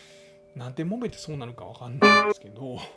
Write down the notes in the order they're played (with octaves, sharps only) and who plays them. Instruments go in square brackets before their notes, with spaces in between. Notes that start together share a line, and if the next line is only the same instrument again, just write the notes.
[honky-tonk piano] G#3 D7 [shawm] D5